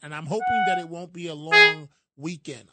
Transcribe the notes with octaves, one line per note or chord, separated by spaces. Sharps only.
F#5
G#4